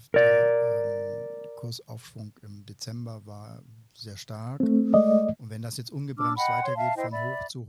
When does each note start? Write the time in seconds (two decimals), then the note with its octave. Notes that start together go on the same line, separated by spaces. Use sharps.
0.14 A#4 D5
4.60 A3 C4
4.94 G#3 A3 D5 D#5
6.17 D4 D6 E6 F6
6.36 D#5 F#5 G5 B5
6.63 C#5 C6
6.75 E5 F5 A5
6.96 E4 C5 D#5 G5
7.11 D5 E5 B5